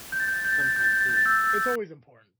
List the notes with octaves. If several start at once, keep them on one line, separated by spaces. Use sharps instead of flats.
G6
A6
G6
A6
G6
A6
G6
A6
G6
A6
G6
A6
G6
A6
E6 G6